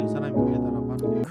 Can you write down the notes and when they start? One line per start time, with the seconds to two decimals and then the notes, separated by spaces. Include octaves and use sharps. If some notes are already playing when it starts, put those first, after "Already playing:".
Already playing: A2 G#3 D#4 F#4
0.34 C#2 B2 G#3 C#4
1.03 B2 A3 E4 G#4